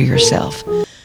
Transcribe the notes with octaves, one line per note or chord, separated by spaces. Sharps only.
A#4
A#2 A4
F3 G#4